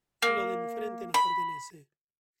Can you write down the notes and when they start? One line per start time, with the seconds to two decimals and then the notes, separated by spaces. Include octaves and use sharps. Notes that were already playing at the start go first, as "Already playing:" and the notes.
0.22 A#3
1.14 B5